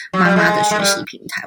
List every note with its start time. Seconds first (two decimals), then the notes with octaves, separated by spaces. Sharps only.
0.13 F#3
0.25 G3
0.36 G#3
0.71 G#3
0.79 G3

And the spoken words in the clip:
妈妈的学习平台。